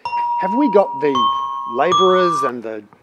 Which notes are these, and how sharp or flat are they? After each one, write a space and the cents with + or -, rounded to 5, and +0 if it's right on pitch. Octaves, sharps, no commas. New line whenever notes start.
A#5 +40
C#6 -35
D6 +0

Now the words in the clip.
Have we got the labourers and the